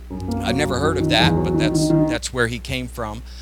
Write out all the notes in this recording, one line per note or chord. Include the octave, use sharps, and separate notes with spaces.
F#2
A#3
F#3
F#2
F#3
D#3
E2
F#3
D#3
D#3
D#3